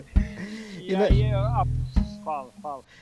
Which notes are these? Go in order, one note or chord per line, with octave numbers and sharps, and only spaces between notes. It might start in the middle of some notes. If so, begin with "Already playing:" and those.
G#3
E1 D3
G#3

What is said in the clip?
e, e aí, a... fala, fala.